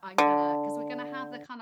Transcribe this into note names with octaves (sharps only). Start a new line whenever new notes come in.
D3